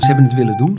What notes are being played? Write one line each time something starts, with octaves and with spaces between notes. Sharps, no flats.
C3 G5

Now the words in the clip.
Ze hebben het willen doen.